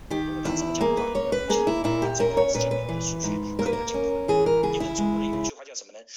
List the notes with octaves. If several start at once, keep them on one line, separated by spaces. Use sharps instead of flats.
D#3 G4
E2 E4
A#3 G#4
B4
C#4 C#5
B4
A#3 G#4
E4
A#2 E4
G4
C#4 A#4
C#5
A#2 B4
B4
E3
G#2
A#3 A#4
B4
A#4
C#4
E3 G#4
A#4
C#3 G#4
E4
G#3
C#3